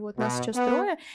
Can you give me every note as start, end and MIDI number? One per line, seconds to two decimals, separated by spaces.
0.18 0.42 47
0.54 0.81 59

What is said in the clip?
Вот нас сейчас трое,